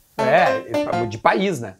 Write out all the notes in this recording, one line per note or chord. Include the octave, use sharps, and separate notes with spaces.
A3 A4
D5
C4 C5
D4 D5
F3 F4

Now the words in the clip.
é, de país, né?